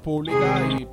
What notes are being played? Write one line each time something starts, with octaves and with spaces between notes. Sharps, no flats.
C3 D#3 G#3 G#4